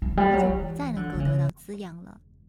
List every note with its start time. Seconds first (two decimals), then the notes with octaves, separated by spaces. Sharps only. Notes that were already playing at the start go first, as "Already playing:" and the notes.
0.02 E3
0.17 G3
0.33 F#3
0.49 E3
0.96 D3
1.14 D3
1.20 C#3